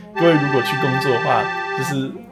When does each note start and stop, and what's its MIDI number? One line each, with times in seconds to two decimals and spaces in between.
0.16 1.91 67
0.16 1.91 81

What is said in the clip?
各位如果去工作的话，就是